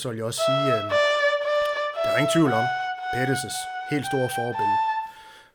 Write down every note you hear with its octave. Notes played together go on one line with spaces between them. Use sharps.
E5
D5
D5
E5
F#5
F#5
F#5
G5
A5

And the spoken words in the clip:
så vil jeg også sige, øh, der er ingen tvivl om, Pettis' helt store forbillede.